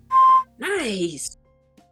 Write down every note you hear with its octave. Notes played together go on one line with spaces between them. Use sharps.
C6